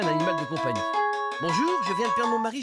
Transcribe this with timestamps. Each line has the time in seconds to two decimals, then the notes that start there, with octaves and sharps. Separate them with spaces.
0.02 E4
0.20 C#5
0.38 C#5
0.56 E4
0.75 C#5
0.93 G#4
1.13 C#5
1.31 C#5
1.49 B5
1.68 C#5
1.86 B5
2.05 C#5
2.23 A5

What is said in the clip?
un animal de compagnie. Bonjour, je viens de perdre mon mari,